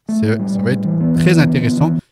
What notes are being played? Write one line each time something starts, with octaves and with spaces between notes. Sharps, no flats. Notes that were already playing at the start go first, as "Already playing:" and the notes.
A3
A2
G3
A2
G3
E3
B3
E3
B3
D3
B3
E3